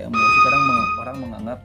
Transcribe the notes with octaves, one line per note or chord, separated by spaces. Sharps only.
D#6